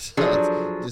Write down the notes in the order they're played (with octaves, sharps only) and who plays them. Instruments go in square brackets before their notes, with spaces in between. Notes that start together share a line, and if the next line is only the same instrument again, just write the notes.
[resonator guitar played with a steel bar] F3 F#3 D4 G#4 A4